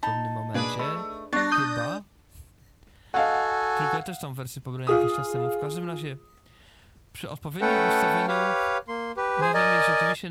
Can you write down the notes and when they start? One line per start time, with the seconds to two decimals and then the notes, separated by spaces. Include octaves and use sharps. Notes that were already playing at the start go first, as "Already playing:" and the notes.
0.03 D#4 A5 B5
0.54 B2 A#3 D4 G#4 B4 D7
0.79 A3 D#5 B5
1.33 G3 B3 D4 C#6 A6 A#6
1.52 D#6 G6
3.14 F#4 A4 D#5 F5 F#5 G#5
4.87 F4 G#4 D#6
7.61 A3 C#4 A4 B4 F#5 G5
8.28 G4 B4 C#5 F5
8.88 A#3 C6
9.17 G4 B4
9.41 G#4 C5 G#5
9.54 A#4 D5 D#5 G#5